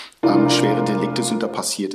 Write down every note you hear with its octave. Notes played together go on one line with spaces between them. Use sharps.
F1 D4 F4 A#4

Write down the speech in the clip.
ähm, schwere Delikte sind da passiert.